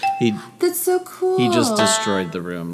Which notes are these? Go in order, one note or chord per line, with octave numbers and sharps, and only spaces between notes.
G5
A3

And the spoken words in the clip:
he. That's so cool. He just destroyed the room.